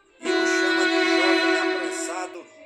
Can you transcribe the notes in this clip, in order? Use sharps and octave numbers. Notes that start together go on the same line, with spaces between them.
E4 F#4